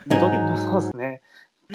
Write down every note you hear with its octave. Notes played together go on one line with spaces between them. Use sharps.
G#2 F#3 D#4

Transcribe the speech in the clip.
ど そうですね。